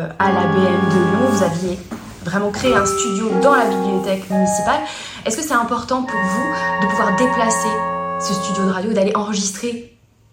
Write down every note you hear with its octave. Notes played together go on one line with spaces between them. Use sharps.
G2 G#3 C#4 G#5
G4 E6 D7
C4 F#4 A#4 G#5
D#5 G#5
F2 C#5 A#5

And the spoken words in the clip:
à la BM de Lyon, vous aviez vraiment créé un studio dans la bibliothèque municipale. Est-ce que c'est important pour vous de pouvoir déplacer ce studio de radio, d'aller enregistrer